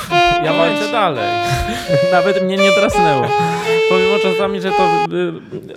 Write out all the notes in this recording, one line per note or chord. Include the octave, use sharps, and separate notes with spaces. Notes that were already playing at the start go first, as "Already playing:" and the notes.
F4
D4
F4
C#5
D5
G#4
G#4
A4
G#4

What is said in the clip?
ja walczę dalej. Nawet mnie nie drasnęło. Pomimo czasami, że to y,